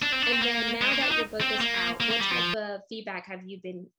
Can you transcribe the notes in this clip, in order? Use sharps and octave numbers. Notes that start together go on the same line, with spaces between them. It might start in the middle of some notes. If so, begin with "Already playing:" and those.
D4
C4
D4
C4
A#3
G#3
A#3
D4
D#4
C4
A#3
A#3
A#3
G3
F3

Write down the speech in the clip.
And then now that your book is out, what type of feedback have you been